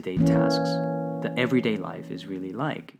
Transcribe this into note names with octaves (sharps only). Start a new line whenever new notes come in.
E3 A#3 C#4